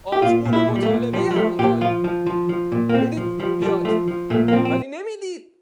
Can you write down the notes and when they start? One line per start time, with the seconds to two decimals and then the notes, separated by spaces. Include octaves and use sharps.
0.12 G4
0.22 A#2 F4
0.45 A#2
0.53 E4
0.68 A#2
0.76 G3
0.83 A3
0.90 A#2
1.13 F3 G3
1.31 G3
1.36 F3 A3
1.59 A#2 G4
1.81 F3 F4
2.04 F3
2.26 F3
2.49 F3
2.72 A#2
2.89 A#3
2.94 A#2 C4
3.17 F3
3.40 F3 G3
3.62 F3 G3
3.85 F3 A3
4.08 F3
4.30 A#2 A3
4.48 A#3
4.53 F3 C4
4.65 C4